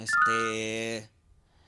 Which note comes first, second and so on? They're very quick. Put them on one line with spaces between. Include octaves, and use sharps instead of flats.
A6 F6 D#6 F#6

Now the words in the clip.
Este,